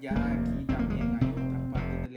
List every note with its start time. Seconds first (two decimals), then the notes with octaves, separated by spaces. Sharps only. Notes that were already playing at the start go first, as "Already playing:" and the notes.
0.11 G#3
0.16 F1 D#2 A#3
0.69 F1 D#2 C4
0.79 A#3
0.90 G#3
1.01 A#3
1.21 F1 F2 C3 C4
1.37 C4
1.74 F1 F2 C3